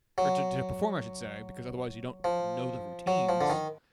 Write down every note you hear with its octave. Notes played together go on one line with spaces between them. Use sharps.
F#3
F3
F#3
F3
D3
D#3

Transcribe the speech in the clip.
or to, to perform, I should say, because otherwise you don't know the routines.